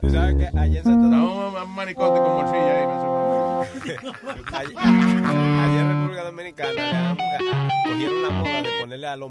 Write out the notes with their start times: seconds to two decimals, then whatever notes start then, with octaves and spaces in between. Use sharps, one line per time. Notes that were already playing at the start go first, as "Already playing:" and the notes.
0.03 C#2
0.54 D#2
0.85 A#3
1.97 F3 C4
4.80 F#3 A#3
5.26 D3
6.64 A#4
6.78 D4
6.92 F3
7.20 F#5
7.40 F#4
7.53 C#3
7.69 G5
7.85 D#4
8.07 F#4
8.29 F#2
8.45 D4
8.65 A#4